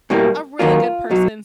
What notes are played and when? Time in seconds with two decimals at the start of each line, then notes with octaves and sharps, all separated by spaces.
0.10 B2 G3 A#3 E4
0.59 D#2 D#3 F#3 A#3 F4
1.11 B2 F#3